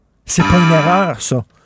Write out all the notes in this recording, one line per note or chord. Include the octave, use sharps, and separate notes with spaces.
G2 B5 D6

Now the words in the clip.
c'est pas une erreur, ça.